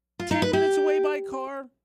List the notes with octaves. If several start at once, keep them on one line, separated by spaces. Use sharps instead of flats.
F4
D#4
B4
G4